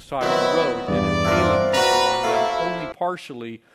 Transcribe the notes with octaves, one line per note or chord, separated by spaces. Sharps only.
D#3 F#3 B3 C4 E4
E2 G2 D5
C4 D4 E4 F4 A#4
F#4 B4 A#5
A3 E4 F5